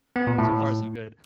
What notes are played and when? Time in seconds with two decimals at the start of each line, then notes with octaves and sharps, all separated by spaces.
0.16 B3
0.27 A#2
0.38 A2